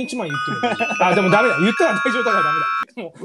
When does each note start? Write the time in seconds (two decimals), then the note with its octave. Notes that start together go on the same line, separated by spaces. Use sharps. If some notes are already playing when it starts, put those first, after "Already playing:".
Already playing: D#7
0.30 D#6 F#6
0.79 E7
0.96 D#7
1.12 D7
1.28 C#6 F6
1.77 G#6
2.27 C#6 E6 G6